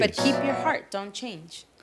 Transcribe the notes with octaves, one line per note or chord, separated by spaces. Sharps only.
A#2 F#3 B3 C#5 D#5
D5 E5
E5 F#5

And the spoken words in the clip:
But keep your heart, don't change.